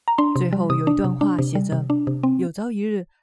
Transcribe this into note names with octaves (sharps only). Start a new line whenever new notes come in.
A#5
D4 C6
C3
G3
C3 D#6
D4
C3
D4
C3
G3
C3
D4
C3
C4